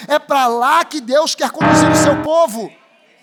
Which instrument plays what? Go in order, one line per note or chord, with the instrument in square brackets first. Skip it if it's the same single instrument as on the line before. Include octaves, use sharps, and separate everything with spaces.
[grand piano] E2 G2 B2 [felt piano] D4 D#4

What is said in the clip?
É para lá que Deus quer conduzir o seu povo.